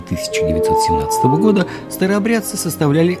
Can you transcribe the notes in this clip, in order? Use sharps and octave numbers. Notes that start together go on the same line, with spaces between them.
D#5
A4
A4
A5
A4
A5
G4
D#4